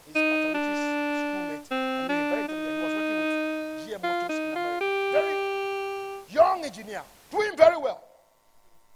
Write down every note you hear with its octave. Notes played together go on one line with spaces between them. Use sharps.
D#4
D4
C4
D4
D#4
F4
D#4
F4
G4